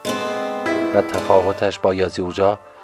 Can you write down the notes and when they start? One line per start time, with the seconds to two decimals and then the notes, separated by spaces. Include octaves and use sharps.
0.05 G#3 B3 C4
0.66 E4
1.14 G#3 D4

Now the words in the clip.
و تفاوتش با یازی اوجا